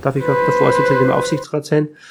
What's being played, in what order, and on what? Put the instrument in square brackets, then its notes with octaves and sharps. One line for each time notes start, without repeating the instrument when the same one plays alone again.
[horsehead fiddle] B4 C5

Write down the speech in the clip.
darf ich auch der Vorsitzende im Aufsichtsrat sein,